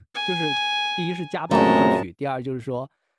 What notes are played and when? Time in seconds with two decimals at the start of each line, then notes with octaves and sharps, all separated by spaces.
0.15 G#5
1.51 F#2 A#2 C#3 G#3 A3 C4 A5 A#5